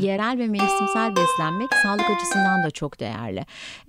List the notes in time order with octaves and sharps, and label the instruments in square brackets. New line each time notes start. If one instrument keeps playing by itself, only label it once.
[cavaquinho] G4
C5
G#5
F4
G5